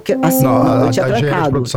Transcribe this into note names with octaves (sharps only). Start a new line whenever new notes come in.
C4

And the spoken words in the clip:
que- Assim, Não, não, a- eu tinha trancado.